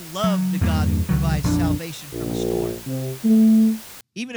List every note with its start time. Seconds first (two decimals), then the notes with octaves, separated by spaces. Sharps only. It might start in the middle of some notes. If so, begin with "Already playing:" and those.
0.24 F#3
0.61 E2 G2 A#3
1.09 C#2 D#3 F#3
1.44 A#1 F2 E3 D4
2.12 A#1
2.87 C3
3.24 A3